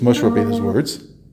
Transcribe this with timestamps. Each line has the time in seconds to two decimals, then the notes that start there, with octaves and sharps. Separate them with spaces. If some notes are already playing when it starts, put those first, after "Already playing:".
0.08 B3
0.16 D4
0.25 A#3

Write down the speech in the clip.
Moshe Rabbeinu's words.